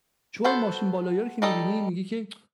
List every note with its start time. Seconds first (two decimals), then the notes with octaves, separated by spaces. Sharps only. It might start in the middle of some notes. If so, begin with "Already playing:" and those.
0.44 B3 F#4 A4 C5
1.42 G3 D#4 A4 D#5